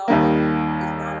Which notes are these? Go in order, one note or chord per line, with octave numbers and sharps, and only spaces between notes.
D#2 D#3 G3 A#3